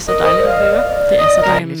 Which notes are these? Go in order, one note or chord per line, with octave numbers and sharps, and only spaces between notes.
A#4 D#5
C5 D#5
D5
F5
D#5
D5
D5 D#5
D#5
A#4